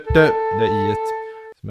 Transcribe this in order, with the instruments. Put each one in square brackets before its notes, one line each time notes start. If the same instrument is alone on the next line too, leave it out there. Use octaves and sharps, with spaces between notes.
[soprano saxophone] A4